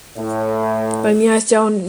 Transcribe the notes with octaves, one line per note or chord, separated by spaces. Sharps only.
A2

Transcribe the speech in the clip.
Bei mir heißt ja auch,